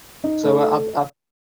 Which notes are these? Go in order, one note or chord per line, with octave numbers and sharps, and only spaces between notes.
D#4
A3